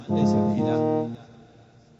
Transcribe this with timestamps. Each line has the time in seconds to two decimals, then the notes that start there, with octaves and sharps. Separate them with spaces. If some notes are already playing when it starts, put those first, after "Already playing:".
0.09 G#2 F3
0.21 G#2
0.34 G#2
0.46 G#2
0.57 A#2 D#3